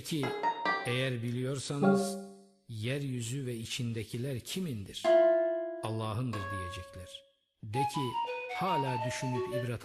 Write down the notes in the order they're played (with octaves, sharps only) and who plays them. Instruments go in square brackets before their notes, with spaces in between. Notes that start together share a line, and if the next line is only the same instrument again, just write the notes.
[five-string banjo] G#4
A#5
G4
[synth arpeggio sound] G3 G4 C#5 F5
[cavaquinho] E4 F4
C#5
[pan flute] G#5
B5
A#5
B4
F#5
A#5
A5
D#5
A5
F#4
D5